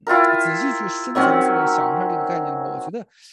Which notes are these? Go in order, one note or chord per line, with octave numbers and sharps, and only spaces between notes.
E4 F4 G4 A#4
D#3 F#3 C4 C#4